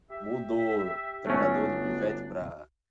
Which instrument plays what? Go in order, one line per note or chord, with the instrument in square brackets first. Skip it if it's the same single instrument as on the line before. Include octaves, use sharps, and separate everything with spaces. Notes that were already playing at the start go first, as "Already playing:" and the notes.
[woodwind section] G4 E5
[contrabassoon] G1 [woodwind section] F#3 B3 D4 [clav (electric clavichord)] A3 C#4